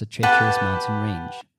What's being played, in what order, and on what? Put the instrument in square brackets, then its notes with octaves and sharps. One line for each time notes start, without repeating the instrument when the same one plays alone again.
[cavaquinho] G4 B4 F#5 A5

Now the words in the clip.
a treacherous mountain range.